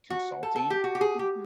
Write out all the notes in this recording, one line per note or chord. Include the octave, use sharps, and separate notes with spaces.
F#4
A4
A4
G4
F#4
G4
G#4
G4